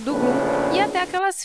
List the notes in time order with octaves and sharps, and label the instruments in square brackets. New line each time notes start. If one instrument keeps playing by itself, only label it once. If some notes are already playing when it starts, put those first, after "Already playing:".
[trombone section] A#1 A2 C#3 D4 B4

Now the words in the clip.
do Gloom e até aquelas